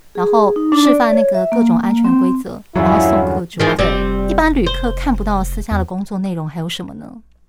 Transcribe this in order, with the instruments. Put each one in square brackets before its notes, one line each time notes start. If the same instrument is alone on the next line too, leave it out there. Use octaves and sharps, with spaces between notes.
[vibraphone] G#4
D#4
D4
D5
C#5
E5
A#3
A#3
C4
[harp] G1 E2 F4 [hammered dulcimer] C#3 C#4 B5 [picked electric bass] F#3 [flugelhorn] E4
[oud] D#3 F3 G#3
[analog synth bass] F1 [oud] G3 C4
[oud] C5
[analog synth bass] E2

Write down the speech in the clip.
然后示范那个各种安全规则，然后送客之外，对，一般旅客看不到私下的工作内容还有什么呢？